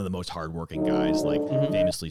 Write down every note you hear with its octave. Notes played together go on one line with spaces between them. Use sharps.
D2 F#3 A3 D#4
G#2 D3
D3 D#5